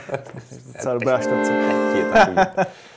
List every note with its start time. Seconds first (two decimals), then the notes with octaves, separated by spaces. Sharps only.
1.17 A3 A#3 D4 G4 C5